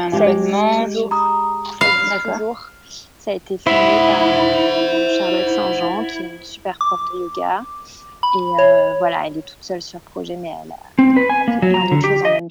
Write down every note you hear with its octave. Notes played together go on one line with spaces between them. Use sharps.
G#3 G4
A#5 B5 D#6
F5 B5
E4 C5 F#5
D6
B5
C#5
C4
B4
G#5
A#3
F#3
A#5
D3
G4
D#5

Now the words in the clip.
un abonnement. Existe toujours. Ça existe toujours. Ça a été fondé par Charlotte Saint-Jean, qui est une super prof de yoga. Et voilà, elle est toute seule sur le projet, mais elle, elle fait plein d'autres choses en même